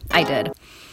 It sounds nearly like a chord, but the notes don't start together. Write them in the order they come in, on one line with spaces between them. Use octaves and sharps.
D5 G#3 C4 A#4 E4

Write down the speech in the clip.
I did.